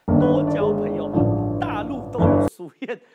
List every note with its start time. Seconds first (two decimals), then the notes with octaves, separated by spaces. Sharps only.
0.08 G1 G2 D#3 A#3 A#4
0.21 B3 B4
0.47 D4 D5
0.60 G#3 G#4
1.13 A1 G2 D3 F3
2.18 G1 G2 E3